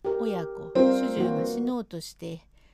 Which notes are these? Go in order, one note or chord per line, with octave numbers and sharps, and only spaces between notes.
G4 A#4
G3 C4 F4 A#4
E3 A#3 F#4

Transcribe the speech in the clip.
親子主従が死のうとして